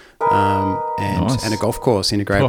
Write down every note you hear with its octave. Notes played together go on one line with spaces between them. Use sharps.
A#4 B4 D#5 G#5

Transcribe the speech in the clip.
um, and Nice. and a golf course integrated Oh.